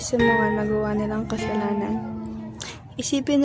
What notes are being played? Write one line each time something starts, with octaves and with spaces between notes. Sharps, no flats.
C#2 G#4 A#4 A#6
A3 F4 A4